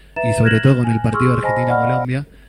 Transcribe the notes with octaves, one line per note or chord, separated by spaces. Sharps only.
B4 E5 A#5 A6 E7
F6 F#6 G#6 A#6 E7 F#7
G#5
G#4 C6 C#6 E6 F6
C5 D#5 G#5 A5 B5 A#6
D5 D#5 F5 F#5 B5 F6